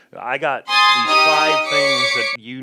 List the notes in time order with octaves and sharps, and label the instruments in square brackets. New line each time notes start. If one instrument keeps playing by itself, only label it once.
[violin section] G#5 C6 D#6 A6
D#4 G4 D#5 D#6 F6
C#5 C#6 D6 B6 C#7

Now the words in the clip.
I got these five things that you